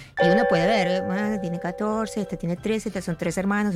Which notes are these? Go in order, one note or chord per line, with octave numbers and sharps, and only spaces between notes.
B4 C#5 G5 A6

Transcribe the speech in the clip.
y uno puede ver, eh, ah, tiene 14, este tiene 13, estos son tres hermanos,